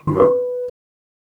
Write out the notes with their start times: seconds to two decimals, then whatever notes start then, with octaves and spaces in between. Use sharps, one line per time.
0.20 B4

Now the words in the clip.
duodu.